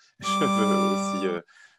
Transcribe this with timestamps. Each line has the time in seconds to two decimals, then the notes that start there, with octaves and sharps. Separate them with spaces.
0.25 G3 D6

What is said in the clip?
je veux aussi